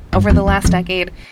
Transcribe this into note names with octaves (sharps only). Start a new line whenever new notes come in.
G2
E2
E2
F2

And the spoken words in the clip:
Over the last decade,